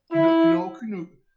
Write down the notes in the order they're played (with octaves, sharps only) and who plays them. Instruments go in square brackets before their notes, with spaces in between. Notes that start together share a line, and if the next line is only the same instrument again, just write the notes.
[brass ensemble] E4